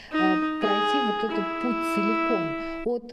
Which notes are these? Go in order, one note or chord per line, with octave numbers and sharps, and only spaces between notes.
D#4
G#4
E4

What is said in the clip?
э, пройти вот этот путь целиком. От